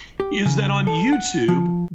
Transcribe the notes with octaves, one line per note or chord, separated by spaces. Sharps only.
G4
C#3
A4
F#5
F3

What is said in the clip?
is that on YouTube,